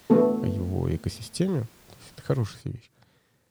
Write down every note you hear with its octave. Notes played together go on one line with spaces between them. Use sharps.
A3 B3 A4